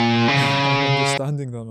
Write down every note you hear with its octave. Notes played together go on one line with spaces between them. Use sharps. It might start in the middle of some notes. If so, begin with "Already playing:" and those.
Already playing: A#2
C#3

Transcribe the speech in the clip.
and understanding them.